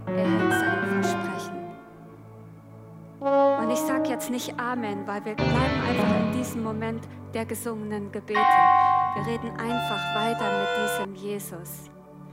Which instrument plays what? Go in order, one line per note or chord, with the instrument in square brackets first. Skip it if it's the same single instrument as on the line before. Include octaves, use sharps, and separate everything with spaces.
[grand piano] F#3
A2
F#4
G6
F4
G3
F4
[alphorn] C#4
D#4
[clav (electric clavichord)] D#2 C3 [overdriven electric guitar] D4
[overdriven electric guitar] A3
F#2 B3
[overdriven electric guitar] F#2 A2 [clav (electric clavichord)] G#3
[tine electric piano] F#5 G5 C6 C#6 A#6
[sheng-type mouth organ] F5 A5
B4 F5 A5 C6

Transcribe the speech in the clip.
Er hält sein Versprechen. Und ich sage jetzt nicht Amen, weil wir bleiben einfach in diesem Moment der gesungenen Gebete. Wir reden einfach weiter mit diesem Jesus,